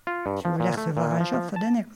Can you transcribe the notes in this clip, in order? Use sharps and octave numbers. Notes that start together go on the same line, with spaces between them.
F4
G2
F3
A#2
A3
A#2
F3
F3
A5